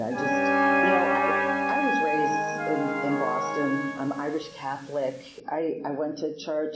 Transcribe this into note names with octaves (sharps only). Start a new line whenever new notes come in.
G2 G3 C#4 G#5
G#5
D#3 G#3 D#4
F5
C#5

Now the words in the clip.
I just, you know, I I was raised in in Boston. I'm Irish Catholic. I I went to church.